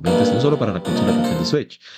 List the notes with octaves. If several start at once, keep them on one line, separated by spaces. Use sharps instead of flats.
A1 G2 D#3 G3 A#3 D4
C2 A#2 F3 D4
D#4
A#3 D4
A4 C5